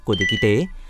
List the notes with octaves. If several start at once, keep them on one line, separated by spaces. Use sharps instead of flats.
G7
B6
F#7
B6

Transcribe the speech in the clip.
của nền kinh tế.